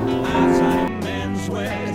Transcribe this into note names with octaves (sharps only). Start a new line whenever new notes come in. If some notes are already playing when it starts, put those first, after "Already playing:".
Already playing: F2 C3 F3
F2 C3 F3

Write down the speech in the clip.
outside of menswear.